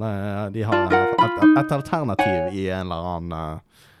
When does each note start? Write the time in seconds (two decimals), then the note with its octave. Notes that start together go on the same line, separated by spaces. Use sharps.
0.72 F4 D5 A5
0.90 F4 A#4 F#5
1.18 F4 B5
1.42 D#4
2.19 C#5 F#5 G#5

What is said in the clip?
Det, de har en, et, et alternativ i en eller annen eh,